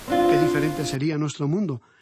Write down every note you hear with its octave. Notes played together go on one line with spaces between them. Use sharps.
C4 D4 F4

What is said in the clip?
Qué diferente sería nuestro mundo